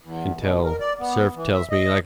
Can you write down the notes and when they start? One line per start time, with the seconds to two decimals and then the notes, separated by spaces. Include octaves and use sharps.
0.02 E2
0.38 B2
0.64 A#4
0.80 D5
0.99 B3
1.36 E3
1.53 E5
1.71 D#5